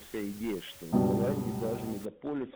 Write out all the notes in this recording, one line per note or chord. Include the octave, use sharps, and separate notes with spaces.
C#2 G2 B2 F#3 G3